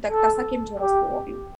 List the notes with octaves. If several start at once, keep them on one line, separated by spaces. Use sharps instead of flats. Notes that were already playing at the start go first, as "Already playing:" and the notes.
A4
G4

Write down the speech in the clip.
tak tasakiem cię rozpołowił.